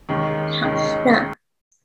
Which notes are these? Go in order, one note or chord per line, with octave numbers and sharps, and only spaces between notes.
D#2 D#3 G#3 C#4
D#2 D#3 G#3 C#4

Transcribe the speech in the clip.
好，那